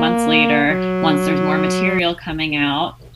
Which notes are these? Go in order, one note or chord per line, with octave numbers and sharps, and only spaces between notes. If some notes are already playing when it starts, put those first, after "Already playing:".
Already playing: A#3
F#3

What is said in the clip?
months later once there's more material coming out.